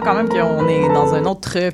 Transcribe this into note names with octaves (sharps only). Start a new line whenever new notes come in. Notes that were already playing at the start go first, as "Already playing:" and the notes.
F2 A#4 A#5
A3
A#4 A#5
F2
F#1 B4 B5
F2 A#5
A4 A5
F#1